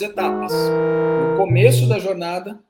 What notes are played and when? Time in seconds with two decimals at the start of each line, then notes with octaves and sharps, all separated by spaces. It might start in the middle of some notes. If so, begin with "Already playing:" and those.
0.17 G#2 F#4
0.49 E3 A#4
1.50 B2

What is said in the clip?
etapas: no começo da jornada